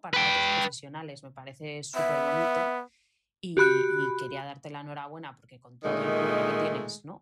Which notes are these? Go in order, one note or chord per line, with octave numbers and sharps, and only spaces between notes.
B4 G5
B3 E5
F#4 G4 B5 F#6
A#2 D#3 G#3 A3